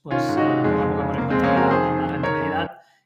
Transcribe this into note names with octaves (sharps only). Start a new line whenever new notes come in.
D#3 C#4 F4
G#2
D#4 F#4
G#2
F2 G#3
F2
C#3
F2 A#3
G#3 C4
F2
A#3 C#4
F2 F#4 A#4
D#3 G#4 C5
D#3
D#3
D#3 A#4 C#5
F#2